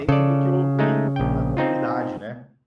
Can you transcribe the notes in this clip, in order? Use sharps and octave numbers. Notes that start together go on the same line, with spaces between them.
C#3 A4 D5
G#3 A3 D#4
A#1 G5
C4 D#4 F4